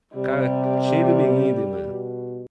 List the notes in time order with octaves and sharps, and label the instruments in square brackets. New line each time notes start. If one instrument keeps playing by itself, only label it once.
[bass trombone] C3 [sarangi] G3
[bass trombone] B2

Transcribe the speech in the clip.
Cara, cheio do miringue, mano.